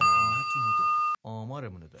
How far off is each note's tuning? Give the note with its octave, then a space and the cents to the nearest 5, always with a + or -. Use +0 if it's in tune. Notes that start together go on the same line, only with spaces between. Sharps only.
D#6 -35